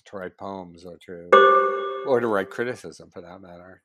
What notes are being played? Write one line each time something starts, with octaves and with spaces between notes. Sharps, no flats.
G4 C5 D6